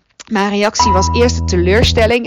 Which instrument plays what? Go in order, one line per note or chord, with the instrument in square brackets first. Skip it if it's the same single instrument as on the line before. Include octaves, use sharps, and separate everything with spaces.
[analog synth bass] E2 [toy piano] B5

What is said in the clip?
mijn reactie was eerst de teleurstelling.